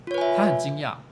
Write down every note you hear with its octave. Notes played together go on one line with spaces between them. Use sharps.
F4 B4 C#5 E5 G#5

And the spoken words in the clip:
他很惊讶。